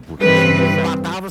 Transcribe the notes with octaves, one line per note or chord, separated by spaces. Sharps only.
G2 E3 G3 C4 B4